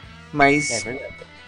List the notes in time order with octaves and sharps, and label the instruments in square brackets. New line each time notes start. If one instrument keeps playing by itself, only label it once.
[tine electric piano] C#7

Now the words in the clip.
Mas verdade.